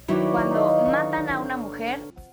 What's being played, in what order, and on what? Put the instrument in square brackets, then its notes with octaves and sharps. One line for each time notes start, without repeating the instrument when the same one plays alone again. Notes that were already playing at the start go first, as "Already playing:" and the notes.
[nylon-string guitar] D#3 F#3 E4 [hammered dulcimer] B4 C#5 D5
[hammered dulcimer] D#4 F5
D3 C#6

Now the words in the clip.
cuando matan a una mujer,